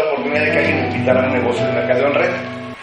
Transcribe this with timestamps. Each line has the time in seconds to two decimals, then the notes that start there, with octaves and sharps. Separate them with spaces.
0.17 B3
0.33 G2
0.48 E3 E5
0.64 G2
0.72 G5
0.80 B3 F#5
0.96 B2
1.11 G3
1.27 D4
1.32 A5
1.42 A3 G5
1.58 B2 E5